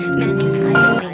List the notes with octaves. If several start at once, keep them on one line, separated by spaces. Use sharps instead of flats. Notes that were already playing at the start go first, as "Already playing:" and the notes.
Already playing: F#2 F3 F6
C#3
G3
E3
C#3
A#3 F6